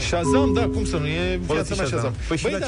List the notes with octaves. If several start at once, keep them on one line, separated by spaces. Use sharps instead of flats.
F2 C4 G#4 B5